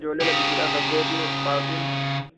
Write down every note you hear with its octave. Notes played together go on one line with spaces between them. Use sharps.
C#3 G4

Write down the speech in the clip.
جولنا بجرا سديتي قاسم.